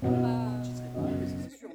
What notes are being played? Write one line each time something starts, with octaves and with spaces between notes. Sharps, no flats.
B2 B3 F#4 D#5
F#2 C#3 B3 F#4 D#5